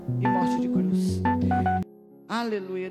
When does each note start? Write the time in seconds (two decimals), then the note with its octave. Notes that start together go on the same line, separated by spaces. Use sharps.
0.08 B2
0.25 B3 A5
0.42 B3
0.58 B3
0.75 F#3
0.92 F#3
1.09 F#2
1.25 B3 A5
1.42 F#2
1.51 F#5
1.59 F#3
1.66 F#5